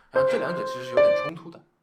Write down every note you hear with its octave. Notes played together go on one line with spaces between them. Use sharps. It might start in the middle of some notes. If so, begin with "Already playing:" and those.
C5
D5